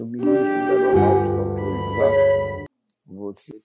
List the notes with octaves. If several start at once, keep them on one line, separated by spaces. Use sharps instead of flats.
D4 F#4 G4 D5
D2 G2 F4 F#5 G#5
B5
G#4 C#5